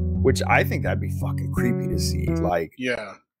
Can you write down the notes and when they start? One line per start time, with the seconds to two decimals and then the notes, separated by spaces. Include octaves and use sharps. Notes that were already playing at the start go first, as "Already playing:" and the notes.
Already playing: E2 F#3
0.15 F#2
0.51 C#3
0.86 F#2
1.22 C#3
1.57 C#3 F#3
1.92 E2
2.28 E3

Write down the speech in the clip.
which I think that'd be fucking creepy to see. Like, yeah,